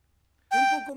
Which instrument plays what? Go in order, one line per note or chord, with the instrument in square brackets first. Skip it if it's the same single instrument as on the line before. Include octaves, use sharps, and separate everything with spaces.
[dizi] G5